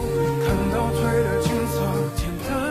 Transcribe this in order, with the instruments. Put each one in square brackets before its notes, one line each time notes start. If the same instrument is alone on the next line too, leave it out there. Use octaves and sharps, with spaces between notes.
[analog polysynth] C#3 A#4